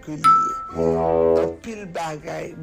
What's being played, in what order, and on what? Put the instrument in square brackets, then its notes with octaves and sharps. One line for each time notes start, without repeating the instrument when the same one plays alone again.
[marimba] E6
[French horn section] E2